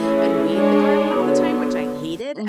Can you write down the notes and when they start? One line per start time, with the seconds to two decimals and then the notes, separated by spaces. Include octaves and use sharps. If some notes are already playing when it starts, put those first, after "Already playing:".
Already playing: E3 A3 C#4 E4 G#4
0.51 G#3 D4 G#4 C#5
1.17 D3 F#3 B3